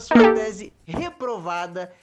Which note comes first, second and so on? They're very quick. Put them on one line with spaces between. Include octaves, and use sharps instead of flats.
D#4 A#3 A4 G4